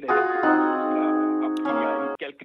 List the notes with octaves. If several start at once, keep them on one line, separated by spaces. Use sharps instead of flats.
F4 F#4 G#4
C4 D#4 F#5
A#3 C#4